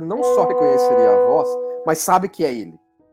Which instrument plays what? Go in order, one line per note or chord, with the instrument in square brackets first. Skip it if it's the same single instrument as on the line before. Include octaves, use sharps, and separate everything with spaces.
[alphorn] B3 [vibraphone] B4 F#5 C6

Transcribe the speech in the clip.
não só reconheceria a voz, mas sabe que é ele.